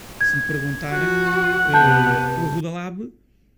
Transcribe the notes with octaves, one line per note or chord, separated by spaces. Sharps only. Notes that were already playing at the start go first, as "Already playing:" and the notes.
G#6
F3 F#4 F#5
C3 B3 A5 G6